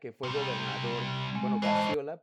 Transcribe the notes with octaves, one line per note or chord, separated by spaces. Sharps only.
C3 G3
G#3
A2 E3 C5 D#5 A5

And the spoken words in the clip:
que fue gobernador, bueno, Gaciola,